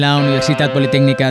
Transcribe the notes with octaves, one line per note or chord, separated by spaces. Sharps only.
C5 E5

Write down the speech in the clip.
la Universidad Politécnica